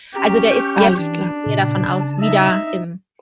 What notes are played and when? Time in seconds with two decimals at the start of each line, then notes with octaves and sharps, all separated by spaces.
0.14 C#4 G4 G5 A#5
0.51 C#6 G6
0.99 E3 D4
1.46 A#2 C#3
1.88 C#3 A5
2.19 D#4 E5